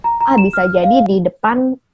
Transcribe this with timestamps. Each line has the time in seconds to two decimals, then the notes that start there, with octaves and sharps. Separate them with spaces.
0.04 A#5
0.21 A#5
0.38 E7
0.53 F6
0.84 F5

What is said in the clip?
ah bisa jadi di depan